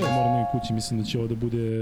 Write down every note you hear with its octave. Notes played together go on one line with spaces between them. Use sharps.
C#5 F5 G#5